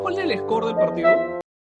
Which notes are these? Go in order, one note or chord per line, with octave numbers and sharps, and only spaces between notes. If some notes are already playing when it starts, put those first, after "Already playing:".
Already playing: G2
D3
F3
E2 D#5
F3 E5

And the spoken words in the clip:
cuál era el score del partido?